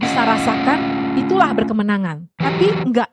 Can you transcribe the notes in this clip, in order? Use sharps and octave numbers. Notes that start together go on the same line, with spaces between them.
A3 C#4 F4 D#5 F#5
E3 F#3 G4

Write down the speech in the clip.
bisa rasakan, itulah berkemenangan. Tapi enggak,